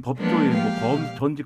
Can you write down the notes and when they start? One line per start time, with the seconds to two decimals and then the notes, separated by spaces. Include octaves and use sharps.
0.17 F3 F#3 G#3 A#3 B3 D4
0.51 G4 F5